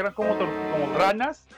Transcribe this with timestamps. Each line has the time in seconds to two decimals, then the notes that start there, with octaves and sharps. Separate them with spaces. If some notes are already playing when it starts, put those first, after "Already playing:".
0.21 F#2 F#3 A3 D#4 C5 D#5
0.93 A#4 D5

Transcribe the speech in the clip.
eran como, tor- como ranas